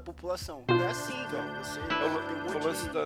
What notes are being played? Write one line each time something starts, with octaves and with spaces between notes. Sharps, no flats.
D2 B2 D4 F4 C5 G6
E4 B4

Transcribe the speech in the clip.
população. Não é assim, Então, velho. Você É o, tem um o monte lance de... da